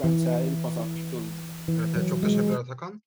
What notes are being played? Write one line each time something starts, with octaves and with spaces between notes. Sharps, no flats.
E3
E3
F#3
G#3